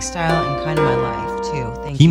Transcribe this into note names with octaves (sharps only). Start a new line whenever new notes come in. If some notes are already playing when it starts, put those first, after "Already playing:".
Already playing: C4
F4 D5
G3 A#4